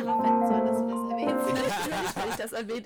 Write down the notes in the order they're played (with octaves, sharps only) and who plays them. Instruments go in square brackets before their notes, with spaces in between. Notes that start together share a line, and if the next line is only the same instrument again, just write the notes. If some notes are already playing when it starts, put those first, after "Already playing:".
Already playing: [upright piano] A#3 [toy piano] C5
[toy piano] A5
[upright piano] C4
[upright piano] A#3 [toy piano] A5
[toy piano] F5
[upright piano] A3
[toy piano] C5
[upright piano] A#3 [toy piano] A#4
[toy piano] C6
F5
[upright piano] D4
[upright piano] C4 [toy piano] D5
[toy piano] C6